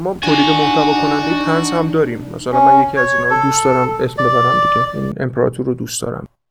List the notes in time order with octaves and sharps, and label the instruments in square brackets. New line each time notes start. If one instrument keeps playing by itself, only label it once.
[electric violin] D4 D#4 [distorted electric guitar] F#4 [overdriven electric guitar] D5 G#5
[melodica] C#4
C#5
A4
D5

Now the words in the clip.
ما تولید محتوا کننده طنز هم داریم. مثلا من یکی از اینا رو دوست دارم اسم ببرم دیگه. این امپراتور رو دوست دارم.